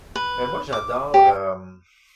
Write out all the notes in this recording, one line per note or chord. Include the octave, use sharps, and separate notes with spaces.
B4
D6
G4